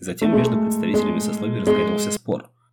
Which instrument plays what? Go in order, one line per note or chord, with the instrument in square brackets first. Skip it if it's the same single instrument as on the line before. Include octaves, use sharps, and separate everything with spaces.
[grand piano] A3
G#3
A3
G#3
G#3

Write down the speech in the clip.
Затем между представителями сословий разгорелся спор.